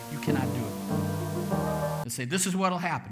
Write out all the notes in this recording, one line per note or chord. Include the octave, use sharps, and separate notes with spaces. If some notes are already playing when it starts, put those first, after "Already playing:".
Already playing: A#2 A#3
G2 D3 F3 A3 D#4
G2 D#3 A3
F4
F4
D#2 D#3 G3 D5
D#5
D5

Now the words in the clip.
You cannot do it. They say, This is what will happen.